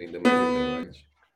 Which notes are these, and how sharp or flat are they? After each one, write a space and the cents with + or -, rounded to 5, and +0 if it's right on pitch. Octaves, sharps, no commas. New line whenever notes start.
B3 +15